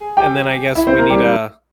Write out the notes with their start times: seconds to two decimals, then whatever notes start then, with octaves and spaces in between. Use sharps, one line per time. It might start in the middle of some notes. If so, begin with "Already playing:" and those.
Already playing: G#4 G#5
0.17 G4 G5
0.75 E4 E5
0.87 C4 C5
0.98 A#3 A#4
1.10 G3 G4